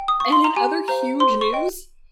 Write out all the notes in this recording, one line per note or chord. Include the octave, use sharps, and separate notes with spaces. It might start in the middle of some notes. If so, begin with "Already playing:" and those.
Already playing: G5
D#6
F5 C#6
C6
A#5
G4 G#5
C5 F5 A#5
C5 C6
C#6
D#5 G5